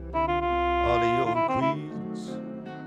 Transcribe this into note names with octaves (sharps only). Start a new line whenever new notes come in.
E4
F4
F4
F4
E4
C4
E4